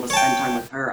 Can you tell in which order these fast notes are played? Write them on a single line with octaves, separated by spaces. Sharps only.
C#5 A5 G5